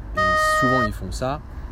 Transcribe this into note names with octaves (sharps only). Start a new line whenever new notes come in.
D#5